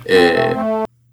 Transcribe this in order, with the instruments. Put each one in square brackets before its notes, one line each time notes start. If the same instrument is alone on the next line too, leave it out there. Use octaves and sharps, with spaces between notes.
[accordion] C4
A3
A3